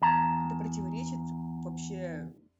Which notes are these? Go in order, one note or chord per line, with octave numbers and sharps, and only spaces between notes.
E2 A5 A#5